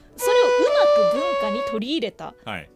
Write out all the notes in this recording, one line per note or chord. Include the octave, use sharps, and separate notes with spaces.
B4
D5
C#5